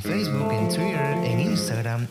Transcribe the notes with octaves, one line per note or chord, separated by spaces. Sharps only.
G#2
G#2
A3
F3
A3
A3
F3
F3
G#2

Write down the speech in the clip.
Facebook, en Twitter, en Instagram,